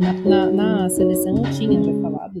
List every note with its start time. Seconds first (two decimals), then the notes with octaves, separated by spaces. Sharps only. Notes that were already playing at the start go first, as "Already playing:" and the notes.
Already playing: F#3
0.26 D#4 F#4 C#5
0.61 F#3
0.97 D#4 F#4 C#5
1.32 C#3
1.68 G#3 C#4